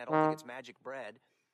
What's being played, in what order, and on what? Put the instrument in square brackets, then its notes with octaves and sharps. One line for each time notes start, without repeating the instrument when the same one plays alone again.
[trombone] D#3